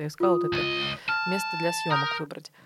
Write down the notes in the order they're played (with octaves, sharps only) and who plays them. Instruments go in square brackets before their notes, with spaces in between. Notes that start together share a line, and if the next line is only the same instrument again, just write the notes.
[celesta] F4 D#6
[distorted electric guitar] C#2 D#5
[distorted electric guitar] A5 [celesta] F6
[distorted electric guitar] A#4 [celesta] A#5 D#6 G6